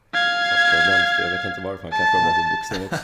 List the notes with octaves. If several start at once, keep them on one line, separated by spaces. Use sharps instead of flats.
F5 G#6
A5